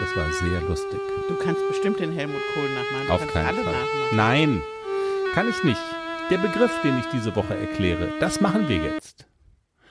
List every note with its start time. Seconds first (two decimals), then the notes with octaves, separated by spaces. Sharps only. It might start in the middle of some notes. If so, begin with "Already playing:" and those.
Already playing: F#4
0.59 G4
2.29 G#4
3.14 A4
4.84 G4
5.26 F#4
5.68 E4
7.39 D#4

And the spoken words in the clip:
Das war sehr lustig. Du kannst bestimmt den Helmut Kohl nachmachen. Du Auf kannst keinen alle Fall. nachmachen. Nein, kann ich nicht. Der Begriff, den ich diese Woche erkläre, das machen wir jetzt.